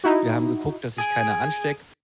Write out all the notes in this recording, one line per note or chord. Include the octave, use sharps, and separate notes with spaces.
D#4 E4 F#4
G#4 D7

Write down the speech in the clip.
Wir haben geguckt, dass sich keiner ansteckt.